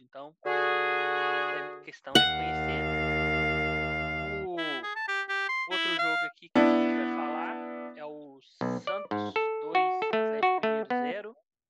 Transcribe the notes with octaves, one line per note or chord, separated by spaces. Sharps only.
D3 F#4 G#4
D#2 F5 F#5
E4
G#4
A5
G4
G4
C6
E4
F5
B3 D4 E4
B1
D5
G#2
A4
F#4
A4
A3
F#4
A3
B3